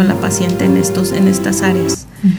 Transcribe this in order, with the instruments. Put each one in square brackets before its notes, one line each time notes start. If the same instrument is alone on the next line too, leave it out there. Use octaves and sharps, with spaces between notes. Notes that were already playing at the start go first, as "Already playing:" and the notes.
Already playing: [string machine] F4
[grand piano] G#2 G3 A#3 C#4 G4
G#2 G3 A#3 C#4 G4
[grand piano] G2 G3 C4 G4 [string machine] E4
[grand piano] G2 G3 C4 G4 [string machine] C#4